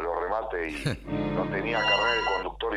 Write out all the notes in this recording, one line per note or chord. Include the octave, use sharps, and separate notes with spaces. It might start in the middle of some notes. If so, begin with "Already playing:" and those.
G#2 D3 F3 D#4
B5 F6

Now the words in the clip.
los remates y, no tenía carnet de conductor